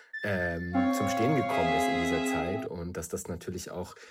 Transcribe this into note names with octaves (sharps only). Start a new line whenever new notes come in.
A6
C4 C#5 F5
G#4 E5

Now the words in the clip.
ähm, zum Stehen gekommen ist in dieser Zeit und dass das natürlich auch